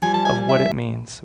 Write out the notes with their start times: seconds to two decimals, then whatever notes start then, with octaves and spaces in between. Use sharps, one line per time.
0.02 F3 G3 G#5
0.14 A5
0.25 G#5
0.49 E5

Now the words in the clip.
of what it means.